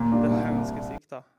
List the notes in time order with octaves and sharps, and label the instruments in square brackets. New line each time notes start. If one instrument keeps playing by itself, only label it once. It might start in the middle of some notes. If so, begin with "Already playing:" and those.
Already playing: [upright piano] D#2 [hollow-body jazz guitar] A#2
[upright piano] D#3 G3 A#3 D4
C2
C4